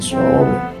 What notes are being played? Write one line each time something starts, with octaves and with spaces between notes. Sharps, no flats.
F#1 E2 C3 E3 C4
B3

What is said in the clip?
sua obra